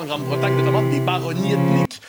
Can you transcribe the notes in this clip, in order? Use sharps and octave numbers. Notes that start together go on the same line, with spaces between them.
C3 E3
C#3 F3